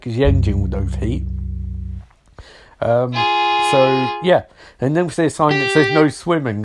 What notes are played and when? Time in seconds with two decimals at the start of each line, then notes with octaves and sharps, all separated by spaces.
0.24 C2 F#2
3.13 F4 G#4
5.51 G4